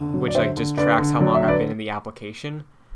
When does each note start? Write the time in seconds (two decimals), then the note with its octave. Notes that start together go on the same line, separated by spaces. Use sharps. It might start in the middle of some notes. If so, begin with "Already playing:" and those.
Already playing: D3
0.14 F#3
0.28 D5
0.34 D3 C5 E5
0.57 D3
0.77 D3 B4 D5
0.99 D3
1.20 F#3 D5
1.34 E5
1.41 D3
1.48 B4 D5